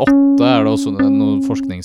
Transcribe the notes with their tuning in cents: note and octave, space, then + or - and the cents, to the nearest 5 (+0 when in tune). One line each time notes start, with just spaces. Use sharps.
C#4 +5
C#4 -35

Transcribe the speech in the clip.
åtte er det også noe forskning